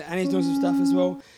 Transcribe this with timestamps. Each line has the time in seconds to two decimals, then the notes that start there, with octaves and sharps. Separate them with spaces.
0.24 C#4